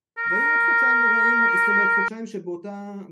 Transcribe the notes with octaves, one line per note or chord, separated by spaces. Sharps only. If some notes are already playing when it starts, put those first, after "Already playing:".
A#4